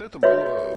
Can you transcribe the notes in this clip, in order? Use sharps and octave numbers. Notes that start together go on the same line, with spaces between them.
F#4 B4 C#5 E5